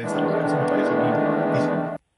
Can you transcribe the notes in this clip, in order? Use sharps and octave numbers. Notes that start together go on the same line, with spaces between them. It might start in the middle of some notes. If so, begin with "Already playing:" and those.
D#3 E3 G#3 A3 B3 D4